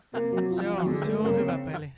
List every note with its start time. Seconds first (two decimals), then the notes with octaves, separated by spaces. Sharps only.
0.13 C3 A#3
0.32 F#3
0.50 F3
0.63 F3
0.75 F#3
0.86 D3 G#3
1.05 A3
1.23 C#3 A#3
1.36 C4
1.48 C4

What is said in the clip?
Se on, se, se on, on hyvä peli.